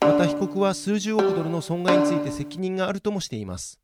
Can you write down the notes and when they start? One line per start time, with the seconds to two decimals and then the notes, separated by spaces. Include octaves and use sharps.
0.02 D3
1.19 G3
1.88 D3